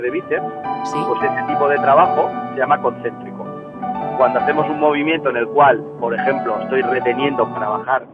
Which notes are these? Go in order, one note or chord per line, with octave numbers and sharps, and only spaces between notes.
C#3 D5
D5
E3 A3 D5 F#5
C#3 G5 B5
E3 A3 B5 D6
B2 E5 G5
F#3 A3 D5 F#5
B2 D5 F#5
F#3 A3 D5 F#5
B2
G3 B3
B2
G3 B3
D3 D5
G3 B3
D5 F#5
A5
D3 E5 G5
E5 G5
G3 B3
D5 F#5
D3 C#5
A3
D3
A3
D3
G3 B3
F#5
D3 C#5 E5
G3 B3 C#5 E5
B2 D5 F#5
F#5 A5
F#3 A3
A5 C#6
B2 A5 C#6
C#6 E6
F#3 A3